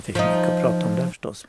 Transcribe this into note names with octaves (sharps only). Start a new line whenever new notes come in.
F3 D#4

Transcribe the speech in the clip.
Det finns mycket att prata om där förstås.